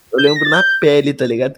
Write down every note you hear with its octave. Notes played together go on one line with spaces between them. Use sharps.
G6
B6
A#6
A6
G6